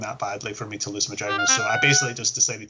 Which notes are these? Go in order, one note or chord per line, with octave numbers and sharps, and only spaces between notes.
G4
F5
C4
F5
F#5